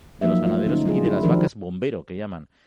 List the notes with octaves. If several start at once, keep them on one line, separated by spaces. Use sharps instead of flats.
F3 F#3 A#3 D#4 E5
A3 F4
D3 C#4 D#4
F#3 G3 F4 G#4
E4
D#3 F3 D4 G4 A#4